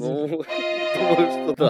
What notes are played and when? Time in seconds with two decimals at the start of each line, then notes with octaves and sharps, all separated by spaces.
0.49 F4 D#5
0.96 C3